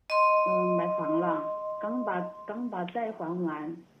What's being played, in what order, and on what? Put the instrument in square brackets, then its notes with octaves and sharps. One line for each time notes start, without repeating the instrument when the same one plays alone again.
[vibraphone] D#5 C6